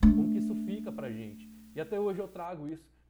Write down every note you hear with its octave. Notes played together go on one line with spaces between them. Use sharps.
A3 D4